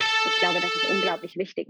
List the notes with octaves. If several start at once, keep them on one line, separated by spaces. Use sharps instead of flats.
A4 A5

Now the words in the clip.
Ich glaube, das ist unglaublich wichtig.